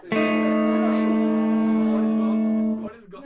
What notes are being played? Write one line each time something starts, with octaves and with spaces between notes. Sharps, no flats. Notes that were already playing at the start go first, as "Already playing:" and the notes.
A3 D#4